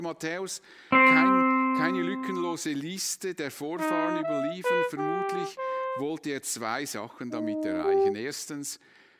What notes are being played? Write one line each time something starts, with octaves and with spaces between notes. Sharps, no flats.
C4 C5
D#4
E5
B4
G4
C5
D#4
G4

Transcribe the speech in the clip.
Matthäus kein, keine lückenlose Liste der Vorfahren überliefern. Vermutlich wollte er zwei Sachen damit erreichen. Erstens,